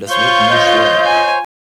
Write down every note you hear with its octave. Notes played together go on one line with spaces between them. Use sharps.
F4 C5 C#5 C#6 G6
D#5
G#5